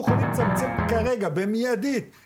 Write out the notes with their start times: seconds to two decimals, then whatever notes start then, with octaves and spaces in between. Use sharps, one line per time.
0.07 G#2 D3 F#3 A#3
0.21 A#2 D#3 F#3
0.39 B1 E2 G2 F#3
0.58 A#2
0.78 E2 G#3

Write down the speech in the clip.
יכולים לצמצם כרגע, במיידית,